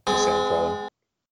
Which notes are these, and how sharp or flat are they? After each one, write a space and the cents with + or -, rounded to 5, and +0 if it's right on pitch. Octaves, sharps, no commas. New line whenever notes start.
G#3 +0 C4 -40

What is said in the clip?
to Sam Froling.